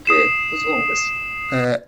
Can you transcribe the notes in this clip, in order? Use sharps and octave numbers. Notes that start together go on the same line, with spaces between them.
D#6 C7 E7